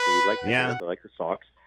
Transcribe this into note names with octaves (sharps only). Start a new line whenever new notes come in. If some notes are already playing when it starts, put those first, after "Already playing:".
Already playing: B4
F#5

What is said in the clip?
They like the yeah. they like the socks.